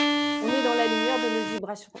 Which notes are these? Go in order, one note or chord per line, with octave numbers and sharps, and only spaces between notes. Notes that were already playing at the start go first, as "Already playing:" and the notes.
Already playing: D4
D#4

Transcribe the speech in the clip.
on est dans la lumière de nos vibrations.